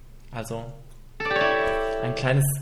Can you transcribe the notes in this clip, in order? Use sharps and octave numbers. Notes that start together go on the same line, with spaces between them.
A4
D5
G4
C#5
E4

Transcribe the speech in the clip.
Also ein kleines,